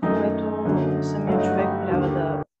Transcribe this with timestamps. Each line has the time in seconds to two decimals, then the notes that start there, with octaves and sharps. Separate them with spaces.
0.02 F#2 D#3 A3 D#4
0.65 F#2 D3 F#3 A#3
1.27 G2 F#3 A3 F#4
1.36 D#4
1.45 F#4
1.58 D#4 G4
1.90 D#2 D3 G3